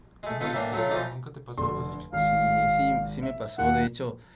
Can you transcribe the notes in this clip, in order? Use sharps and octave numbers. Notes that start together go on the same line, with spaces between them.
G#3 A3
B3 D#4 F4 A4 B4
A2 E3 A#3 D4
F#3 A3 F4
E3 F3 D#4 D5
F1 D3 C6
G#1 F5
E5
D#2 F#5